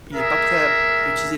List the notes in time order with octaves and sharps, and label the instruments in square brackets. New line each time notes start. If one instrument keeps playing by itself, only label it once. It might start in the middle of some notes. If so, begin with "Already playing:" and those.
[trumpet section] G#4 A#4 E5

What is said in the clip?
n'est pas prêt à, utiliser